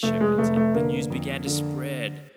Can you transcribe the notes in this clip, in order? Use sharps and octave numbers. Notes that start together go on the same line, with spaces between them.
F1 A3
G#3
F1 A3
A3
D3 A#3
F2
D3